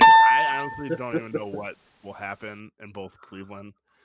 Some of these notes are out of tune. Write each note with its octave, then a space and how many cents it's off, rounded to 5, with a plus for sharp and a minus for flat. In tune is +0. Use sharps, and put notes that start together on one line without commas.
A5 +30